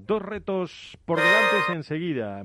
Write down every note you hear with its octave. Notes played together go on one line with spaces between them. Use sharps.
A#4 C5 D5 C6 D#6 A#6